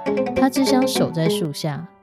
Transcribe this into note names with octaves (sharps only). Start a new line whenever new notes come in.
G#3 C#4
C4
B3
B2 C4
D4
G#3 C#4
C4
B2 B3
G#3